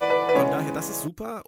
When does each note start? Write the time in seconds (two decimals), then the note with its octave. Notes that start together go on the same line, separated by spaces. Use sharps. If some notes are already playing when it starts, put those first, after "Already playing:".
Already playing: E3 B4 D5 F#5
0.10 B4
0.29 B4
0.34 C#3 E3 G#3 C#4 C#5